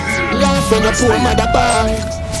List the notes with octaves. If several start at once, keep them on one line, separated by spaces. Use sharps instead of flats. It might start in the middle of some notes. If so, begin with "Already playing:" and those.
C#5
D5
F#5
F5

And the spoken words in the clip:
Laugh when your poor mother ball.